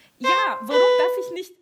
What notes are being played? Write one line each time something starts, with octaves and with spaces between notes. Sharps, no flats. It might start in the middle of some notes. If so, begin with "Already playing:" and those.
C5
B4